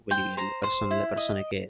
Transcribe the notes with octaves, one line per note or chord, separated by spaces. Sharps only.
C5 G5
C5 A#5
C5
E4
D#5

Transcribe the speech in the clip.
quelli, le, persone, le persone che